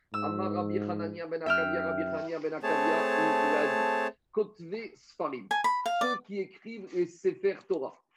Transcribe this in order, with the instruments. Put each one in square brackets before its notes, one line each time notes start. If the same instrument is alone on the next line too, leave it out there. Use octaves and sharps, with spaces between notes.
[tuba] G#2 [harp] E6
[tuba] F#2 [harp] E5 G5 F6
[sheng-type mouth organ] A3 C4 G#4 C#5 A5
[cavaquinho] G#5
B5
F5
D5